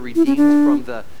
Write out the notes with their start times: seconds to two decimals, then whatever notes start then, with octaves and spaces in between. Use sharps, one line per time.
0.16 E4
0.26 C#4
0.37 D4